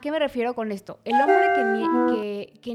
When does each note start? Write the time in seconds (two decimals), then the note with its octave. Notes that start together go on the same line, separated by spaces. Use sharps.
1.11 G#5
1.27 G4 F5
1.79 E4
1.91 B3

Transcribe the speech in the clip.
qué me refiero con esto? El hombre que, que,